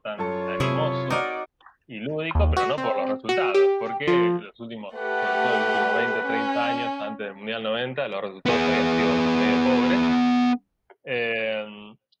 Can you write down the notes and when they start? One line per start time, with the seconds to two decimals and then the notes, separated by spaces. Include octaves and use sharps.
0.18 F#2 F4 A4 C#5 A5
0.60 C3 E4 G#4
1.10 C4 D#4 F#4 A#4 C#5 D5 F#5
2.35 D#2
2.57 F#4
2.78 C4
3.29 F#4
3.54 G4
4.07 F3
4.96 A3 G4 B4 F#5
6.28 C#4
8.46 B3 G#4